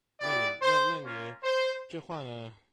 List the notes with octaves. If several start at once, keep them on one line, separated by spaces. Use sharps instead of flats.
B3 E4 G4 D5
C5
A#3 C#4 F4
C5